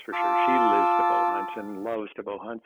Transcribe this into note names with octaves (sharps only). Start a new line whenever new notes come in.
F4 A5 D6 E6